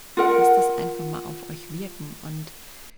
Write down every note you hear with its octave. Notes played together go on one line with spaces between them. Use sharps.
F4 A#4 F#5